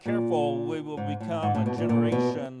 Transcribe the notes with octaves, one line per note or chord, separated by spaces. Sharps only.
A#2
G#2
A2
G#2
A2
B2
A#2
A#2
B2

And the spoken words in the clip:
careful, we will become a generation